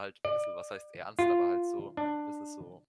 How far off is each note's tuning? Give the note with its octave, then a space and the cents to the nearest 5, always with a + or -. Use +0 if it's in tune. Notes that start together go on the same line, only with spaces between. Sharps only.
D5 +35
F4 -5
D4 +15